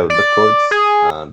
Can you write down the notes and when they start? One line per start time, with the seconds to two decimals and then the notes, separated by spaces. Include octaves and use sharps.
0.10 D5
0.71 G#4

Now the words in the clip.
would look towards, um,